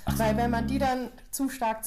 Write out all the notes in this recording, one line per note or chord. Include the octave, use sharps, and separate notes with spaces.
C#2